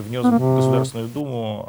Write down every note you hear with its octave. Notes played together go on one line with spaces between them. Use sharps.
B3
A#3
C3